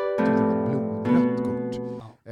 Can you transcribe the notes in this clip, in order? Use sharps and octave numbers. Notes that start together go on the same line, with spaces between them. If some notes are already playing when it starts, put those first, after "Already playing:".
Already playing: G4 B4 D5
A2 F3 A3 C4
B2 B3